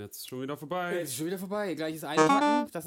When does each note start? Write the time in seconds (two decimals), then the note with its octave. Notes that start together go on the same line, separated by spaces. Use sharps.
2.17 D#3
2.29 C#4
2.41 D4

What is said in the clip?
jetzt schon wieder vorbei. Jetzt ist schon wieder vorbei. Gleiches Einpacken. Das